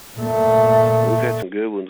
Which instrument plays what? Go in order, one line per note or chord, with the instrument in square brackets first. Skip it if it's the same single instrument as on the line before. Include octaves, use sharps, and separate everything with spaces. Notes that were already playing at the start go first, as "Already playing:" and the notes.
[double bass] A#2 A3